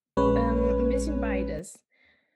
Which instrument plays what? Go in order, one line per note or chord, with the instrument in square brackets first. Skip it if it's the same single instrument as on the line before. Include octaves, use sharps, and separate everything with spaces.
[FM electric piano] A#1 G#3 C#4 B4 C#5